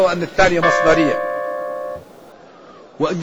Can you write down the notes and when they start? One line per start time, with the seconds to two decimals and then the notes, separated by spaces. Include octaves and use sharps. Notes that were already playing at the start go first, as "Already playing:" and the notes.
0.62 C5 D5 F5 C#6 G#6 A6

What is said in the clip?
وأن الثانية مصدرية. وأن